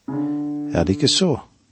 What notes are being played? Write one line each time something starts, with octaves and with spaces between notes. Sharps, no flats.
C#3
D3